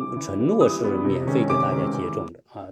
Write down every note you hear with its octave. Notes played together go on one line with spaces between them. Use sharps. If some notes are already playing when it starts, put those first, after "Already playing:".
Already playing: D6
E3
G3 B3
E3 D#6
G3 B3
C3
D#3 G#3 C#4
C3 D6
D#3 G#3 C#4
E3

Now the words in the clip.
承诺是免费给大家接种的啊。